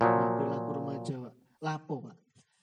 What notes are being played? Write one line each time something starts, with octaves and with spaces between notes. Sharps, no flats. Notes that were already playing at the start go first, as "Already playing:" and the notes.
A#2 F3 F#3